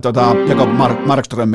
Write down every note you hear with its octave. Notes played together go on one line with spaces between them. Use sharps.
G3 C4 G4
F3 A#3 C#4
G3 C4